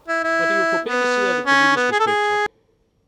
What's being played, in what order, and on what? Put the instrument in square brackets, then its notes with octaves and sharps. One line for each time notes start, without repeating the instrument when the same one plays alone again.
[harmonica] E4
E4
B3
C#4
B3
G#4
A4
G#4